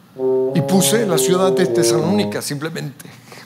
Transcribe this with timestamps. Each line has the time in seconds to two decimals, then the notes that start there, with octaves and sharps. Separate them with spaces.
0.18 C3
0.48 C#3
1.09 C3
1.38 C3
1.68 A#2
1.99 G#2